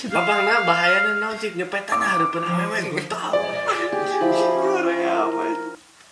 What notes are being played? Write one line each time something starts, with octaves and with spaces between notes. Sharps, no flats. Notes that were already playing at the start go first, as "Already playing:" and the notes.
F5
D6
F3
G#4 D5
G4
F3 E4 B5
C#4
A#4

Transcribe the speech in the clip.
Babangna bahayana naon cik nyepetan hareupeun awewe guntol Korea apa